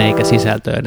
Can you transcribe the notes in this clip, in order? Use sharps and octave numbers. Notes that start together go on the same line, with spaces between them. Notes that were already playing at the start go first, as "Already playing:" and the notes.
Already playing: E3 G3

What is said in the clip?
eikä sisältöön.